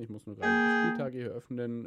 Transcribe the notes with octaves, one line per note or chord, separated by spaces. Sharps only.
A#3 G#4 G5